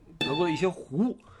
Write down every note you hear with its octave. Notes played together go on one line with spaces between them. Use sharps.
A5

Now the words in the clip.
德国的一些湖。